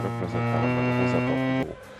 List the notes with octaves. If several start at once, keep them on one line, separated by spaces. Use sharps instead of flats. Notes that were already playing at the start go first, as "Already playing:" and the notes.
Already playing: A#2
A#2
B2
C3